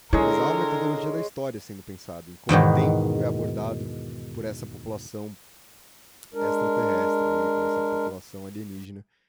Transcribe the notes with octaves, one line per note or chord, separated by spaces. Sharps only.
D3 G#3 E4 A#4 C#5
E2 G#2 B2 D#3
G#3 D4 A#4